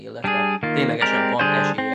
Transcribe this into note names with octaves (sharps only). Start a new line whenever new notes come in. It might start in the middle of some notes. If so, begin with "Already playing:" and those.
G3 D4 G#4
D#3 A#3 F4
G#3 C4 G4 A#4 D5
D3 G3 D4 G#4 C5
C4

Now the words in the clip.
illetve ténylegesen van esélye